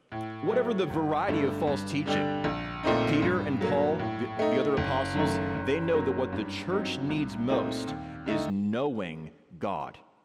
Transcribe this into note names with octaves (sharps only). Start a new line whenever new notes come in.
A2
F#3 A3
G1
G2 D3 A3
G2
D3 G3 D4
A#1
A#2 A3 C4 D#4
G2
F#3 A#3
A2
A3 D#4
F#1
F#2 D#3 A3
F#1
F#2 F#3 A#3
G2
F#3 C4 D#4
C2
A#2 A3 C4 D#4
D#2
D3 A3 D#4